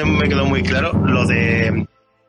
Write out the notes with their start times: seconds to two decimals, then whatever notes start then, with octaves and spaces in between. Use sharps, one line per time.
0.03 A1 F2 G3
0.93 F#2 A2 D#3 G3